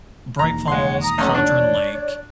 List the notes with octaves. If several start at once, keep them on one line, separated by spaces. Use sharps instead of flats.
E1 D#2 A#5
G#3 C#5 F#5 C6
A#5 D#6
B1 C#4
D4 C#5 D5